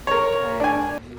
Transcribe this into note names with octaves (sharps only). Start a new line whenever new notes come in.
A#4 C#5
D4 G#5